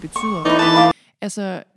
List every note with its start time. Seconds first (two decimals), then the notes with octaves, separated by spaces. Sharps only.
0.16 C#6
0.45 E3 D#4 D5 B5
0.59 B4 A5 B5
0.76 B4 F5 D6